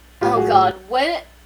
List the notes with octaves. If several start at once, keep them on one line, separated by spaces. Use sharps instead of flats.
A2 F4 G4
F#3 F#4 G#4
A2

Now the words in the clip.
Oh god, when